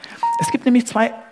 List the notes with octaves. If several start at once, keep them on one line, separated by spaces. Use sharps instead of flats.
A#5